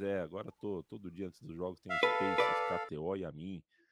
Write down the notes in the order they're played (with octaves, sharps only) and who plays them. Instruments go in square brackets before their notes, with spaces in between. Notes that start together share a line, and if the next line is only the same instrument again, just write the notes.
[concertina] E5 F5
[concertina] A4 F5 [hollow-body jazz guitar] B4
[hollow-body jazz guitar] B4 D5